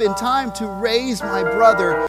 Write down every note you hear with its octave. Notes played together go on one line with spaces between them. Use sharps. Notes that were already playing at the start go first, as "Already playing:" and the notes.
G3
D4 E4 A#4
F5
G3 D#4 A#4
E3 D#4 A#4 B4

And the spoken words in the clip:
in time to raise my brother